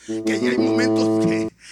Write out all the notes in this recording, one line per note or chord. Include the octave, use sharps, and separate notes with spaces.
A2
A2
B2
B2
A2